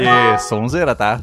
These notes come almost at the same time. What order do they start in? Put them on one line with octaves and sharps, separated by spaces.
F#4 G#4 B4